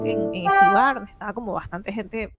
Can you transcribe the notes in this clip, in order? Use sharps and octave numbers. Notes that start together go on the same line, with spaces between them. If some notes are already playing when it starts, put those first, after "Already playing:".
Already playing: A2 A3 D4
G4 G5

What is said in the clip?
en, en, ese lugar, estaba como bastante gente